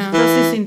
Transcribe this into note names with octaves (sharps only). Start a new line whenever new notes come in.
E3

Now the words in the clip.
ja. Also das ist in